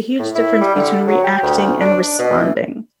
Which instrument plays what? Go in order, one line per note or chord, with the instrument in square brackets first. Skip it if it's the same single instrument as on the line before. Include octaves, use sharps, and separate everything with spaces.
[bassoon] A2
E4
G3
D3
F#3
G4
D2
D4
D4
B2
E3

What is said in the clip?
huge difference between reacting and responding.